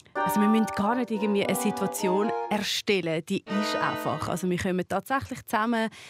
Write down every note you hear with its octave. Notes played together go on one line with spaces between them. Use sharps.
D4 G4 G5 A#5
C#4 F4 B4 A#5
A#3 B3 C#4 G4 B4
G#3 D#4 G#4 A5
A#3 F4 A#4 G#5
A3 D#4 B4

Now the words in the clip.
also wir müssen gar nicht irgendwie eine Situation erstellen, die ist einfach. Also wir kommen tatsächlich zusammen.